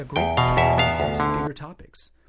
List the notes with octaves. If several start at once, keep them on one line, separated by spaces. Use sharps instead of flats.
E2 G5
B2 F5
E2 E5
B3 F5
D2
D3